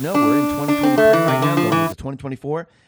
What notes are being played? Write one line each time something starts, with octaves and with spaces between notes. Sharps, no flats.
D4
D4
C4
A3
E3
C3
D3
F3
E3